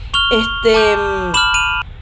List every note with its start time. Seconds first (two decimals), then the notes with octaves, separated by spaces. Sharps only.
0.14 C#6 F6 F7 G7
0.74 A5 D6 G6
1.34 B5 D6 F6 E7 F#7
1.54 D#7 F7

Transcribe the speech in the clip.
este mm,